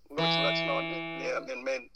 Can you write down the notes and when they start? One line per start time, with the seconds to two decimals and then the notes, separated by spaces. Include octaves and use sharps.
0.18 E3